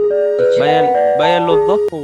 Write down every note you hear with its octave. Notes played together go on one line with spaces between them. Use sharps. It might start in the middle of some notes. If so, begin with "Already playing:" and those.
Already playing: G#4
D5
B4
F#5
D5
A5
G#4